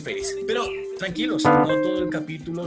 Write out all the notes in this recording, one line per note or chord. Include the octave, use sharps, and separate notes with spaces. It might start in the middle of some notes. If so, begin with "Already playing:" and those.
G4
D#4
D3 B3 F5
C5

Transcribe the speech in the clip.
feliz. Pero tranquilos, no todo el capítulo